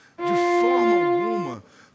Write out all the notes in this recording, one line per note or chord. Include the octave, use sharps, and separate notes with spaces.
F4